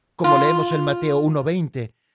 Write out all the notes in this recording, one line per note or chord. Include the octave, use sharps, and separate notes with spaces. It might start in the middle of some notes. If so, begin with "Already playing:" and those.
F4